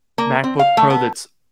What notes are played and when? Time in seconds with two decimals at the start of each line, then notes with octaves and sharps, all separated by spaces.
0.18 A#3
0.44 C4
0.59 F5
0.77 A3
0.90 B3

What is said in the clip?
MacBook Pro that's